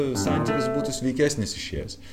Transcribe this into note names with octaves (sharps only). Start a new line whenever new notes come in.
G2
F2
A#2
A3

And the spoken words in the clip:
santykis būtų sveikesnis išėjęs.